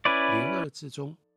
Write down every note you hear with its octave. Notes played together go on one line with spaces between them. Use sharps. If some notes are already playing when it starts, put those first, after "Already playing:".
C#4 E4 B4 D5